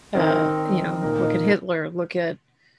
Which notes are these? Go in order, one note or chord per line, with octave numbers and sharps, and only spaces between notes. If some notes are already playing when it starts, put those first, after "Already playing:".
D#3 C4 D#4 A#4
A#2 A#3 D#4 A#4
D#5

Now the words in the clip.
Uh, you know, look at Hitler, look at